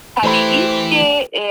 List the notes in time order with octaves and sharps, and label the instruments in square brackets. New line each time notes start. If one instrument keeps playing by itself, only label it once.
[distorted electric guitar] E3 [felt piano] A3 B5 [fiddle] G4 [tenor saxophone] C5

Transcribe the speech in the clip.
طبیعی است که